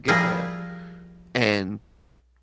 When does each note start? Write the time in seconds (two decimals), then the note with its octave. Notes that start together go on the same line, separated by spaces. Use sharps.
0.08 F3 G3 E4 F4 G#4 A#4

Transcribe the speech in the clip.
get there. And